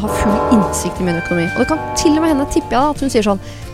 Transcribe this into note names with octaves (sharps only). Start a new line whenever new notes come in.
B2 D3 E3 G3 G#3
G5
B2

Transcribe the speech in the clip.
å ha full innsikt i min økonomi. Og det kan til og med hende, tipper jeg, at hun sier sånn